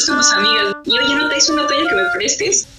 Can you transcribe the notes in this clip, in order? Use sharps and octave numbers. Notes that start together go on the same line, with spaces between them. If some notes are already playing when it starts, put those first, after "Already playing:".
D4
A#4
D5
F5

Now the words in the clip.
con tus amigas. Y oye, ¿no traes una toalla que me prestes?